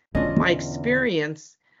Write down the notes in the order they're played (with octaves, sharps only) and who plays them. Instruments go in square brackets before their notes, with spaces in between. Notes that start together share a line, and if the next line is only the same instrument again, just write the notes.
[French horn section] E2 [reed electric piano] B2 C#4 D4 [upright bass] D3 [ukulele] F4 D#5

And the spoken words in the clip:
my experience